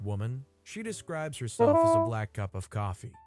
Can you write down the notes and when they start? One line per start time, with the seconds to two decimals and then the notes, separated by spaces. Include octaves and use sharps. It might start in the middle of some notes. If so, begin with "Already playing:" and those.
1.60 A#3
1.67 D4
1.73 E4